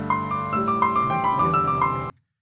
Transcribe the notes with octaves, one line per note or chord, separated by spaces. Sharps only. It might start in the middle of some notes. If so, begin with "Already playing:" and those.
Already playing: G2 D3 A3
C6
D6
A2 G3 E6
D6
C6
D6
G5
B5
E2 D3 G3 D6
E6
D6
C6